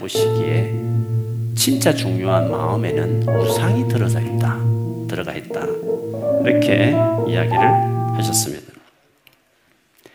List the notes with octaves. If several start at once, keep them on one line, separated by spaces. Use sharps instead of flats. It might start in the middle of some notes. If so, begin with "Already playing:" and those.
A#2 A4
A#2
A#2
A#2
A#2
A#2
A#2
A#2
A#2 C#4 C#5
A#2
A#2
E5
A#2 D5
C#5
A#2 A#4
A#2
A#2 A4
A#2
A#2 C#5
A#4
A4
A#2 A#4
A#2
A#2
A#2
A#2
A#2
A#2
E3
E3
E3
E3
A#4
E3 A4
E3 A4
A#4
A2
C#5
A2 D5
C#4 C#5
A#2 D4 D5
A#2
D4 D5
A#2
E4 E5
A#2
A#2 A#4
A#2
A5
A#2 G4 G5
A#2
E3
A2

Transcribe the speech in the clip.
보시기에 진짜 중요한 마음에는 우상이 들어가 있다. 들어가 있다. 이렇게 이야기를 하셨습니다.